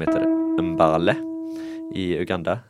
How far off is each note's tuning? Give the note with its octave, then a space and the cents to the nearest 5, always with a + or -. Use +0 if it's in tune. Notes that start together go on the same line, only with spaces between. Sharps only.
E4 -30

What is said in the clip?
heter Mbale i Uganda.